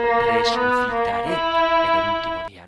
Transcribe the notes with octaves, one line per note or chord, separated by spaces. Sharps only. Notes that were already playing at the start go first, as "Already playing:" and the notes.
Already playing: A#3
B3
A#3
E4